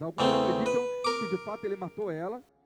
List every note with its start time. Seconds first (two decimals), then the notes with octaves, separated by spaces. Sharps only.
0.18 E2 C#3 A3 C4
0.66 B4
1.04 A#4 D6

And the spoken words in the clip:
Alguns acreditam que de fato ele matou ela,